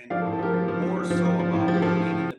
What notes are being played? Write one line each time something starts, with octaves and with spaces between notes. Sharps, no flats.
F3 D5 F5
A4
A2
A4
F3 G4 A#4
F3
F3
F3
F3
F3
F3
F3
A2
F3
G4
F3 A4
A2
A2